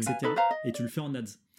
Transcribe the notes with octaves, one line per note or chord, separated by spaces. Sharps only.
B4 F5 G#5
D#4 A4 B4 B5
B4 C5 F5 A#5
D#5
D5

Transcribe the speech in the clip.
etc. Et tu le fais en ads.